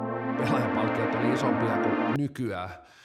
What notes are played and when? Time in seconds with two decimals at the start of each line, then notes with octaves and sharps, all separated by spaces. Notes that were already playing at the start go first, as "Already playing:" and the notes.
Already playing: A#2 A3 C4
0.31 A#3 D4
0.72 C4 D#4
1.56 D4 F4